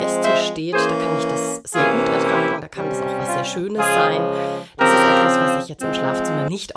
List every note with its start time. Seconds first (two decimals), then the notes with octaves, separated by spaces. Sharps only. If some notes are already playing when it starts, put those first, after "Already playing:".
Already playing: F3 G#3 C4
0.22 C5 E5
0.73 E3 A#3 C#4 G#4 C5
1.74 C3 E3 A#3 C#4 F4 G#4
2.25 E4 G4
2.76 C3 G3 C#4
3.27 F4
3.77 C#3 F3 G#3 F4 G#4
4.79 C#3 F3 C4 G4 A#4
5.80 F3 G#3 C4